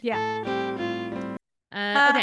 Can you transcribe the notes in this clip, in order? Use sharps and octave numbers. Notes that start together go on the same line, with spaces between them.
A2 A4
G3 C4 G4
A2 F4
G3 C4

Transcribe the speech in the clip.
Yeah. Uh, okay.